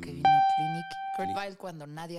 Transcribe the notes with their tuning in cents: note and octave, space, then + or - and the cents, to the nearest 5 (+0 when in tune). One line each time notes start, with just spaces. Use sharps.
G5 -15